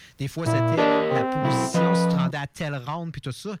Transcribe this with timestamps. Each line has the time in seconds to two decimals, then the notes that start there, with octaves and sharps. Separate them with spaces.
0.46 A#2 E4
0.77 D4 G4 A#4 D#5
1.10 C4
1.42 B1 E4
1.74 F3 B4 D#5